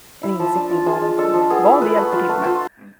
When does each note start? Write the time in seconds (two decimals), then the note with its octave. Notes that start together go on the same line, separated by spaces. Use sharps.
0.23 E4
0.39 F3
0.56 D4
0.71 F4
0.86 F4 G#4
1.02 G#3
1.18 D4 A4
1.34 F3
1.50 B3 G#4
1.65 E4
1.81 F4 B4
1.97 A3
2.12 F4
2.29 A3
2.44 F4 C5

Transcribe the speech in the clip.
en insikt i vad, vad vi hjälper till med.